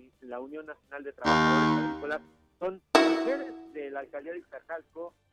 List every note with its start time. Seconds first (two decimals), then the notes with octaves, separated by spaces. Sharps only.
1.25 D#2
2.95 E4 F#4